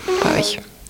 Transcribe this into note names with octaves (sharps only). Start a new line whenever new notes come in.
F#4
G4
D#4
G#3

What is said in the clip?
bei euch?